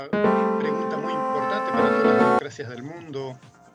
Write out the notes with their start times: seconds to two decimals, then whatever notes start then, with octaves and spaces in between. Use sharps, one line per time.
0.13 G#3
0.24 G3 A3 C4
0.62 C4
1.02 C4
1.40 A4
1.74 A#3
1.78 A3 B3 C#4
2.04 A3 B3
2.18 A3 F#4